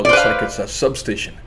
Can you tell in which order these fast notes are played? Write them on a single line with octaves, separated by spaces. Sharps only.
D5 C5 B4 F5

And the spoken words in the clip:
It looks like it's a substation.